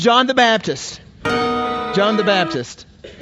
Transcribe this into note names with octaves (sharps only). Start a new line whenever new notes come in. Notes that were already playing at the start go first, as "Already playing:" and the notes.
B3 D#4 A#4 F#5
A3 B4
E4 D#5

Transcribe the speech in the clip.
John the Baptist. John the Baptist.